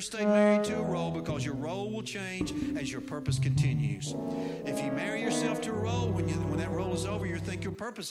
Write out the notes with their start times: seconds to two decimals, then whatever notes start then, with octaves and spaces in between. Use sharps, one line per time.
0.17 G#3
0.66 E2
1.29 B2
2.41 D4
2.62 C4
3.28 C3
3.56 D3
4.06 F#2 A#2 E3 A3 B3
4.62 D3 E3 G#3 A3 C#4
5.20 D#3 E3 A#3 B3
5.70 B1 G2 E3 F#3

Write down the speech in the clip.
stay married to a role because your role will change as your purpose continues. If you marry yourself to a role, when, you, when that role is over, you think your purpose